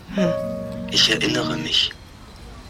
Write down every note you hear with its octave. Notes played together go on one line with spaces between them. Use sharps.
F3 G#3 C4
D#5
A#2 C#5
F#3 A#3
A#2
F#3 A#3
C3
D#3 A#3
C3 D#4
D#3 A#3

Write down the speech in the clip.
Hm. Ich erinnere mich.